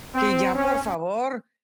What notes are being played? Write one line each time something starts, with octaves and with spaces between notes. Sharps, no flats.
C4
C#4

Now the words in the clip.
que ya, por favor,